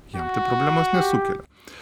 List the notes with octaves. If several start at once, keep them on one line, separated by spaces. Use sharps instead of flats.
F#4
G4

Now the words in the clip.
Jam tai problemos nesukelia.